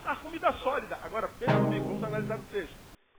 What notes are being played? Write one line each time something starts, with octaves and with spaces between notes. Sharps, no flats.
C3 D#3 G3 G#3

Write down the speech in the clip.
dar comida sólida. Agora, pense comigo, vamos analisar o texto.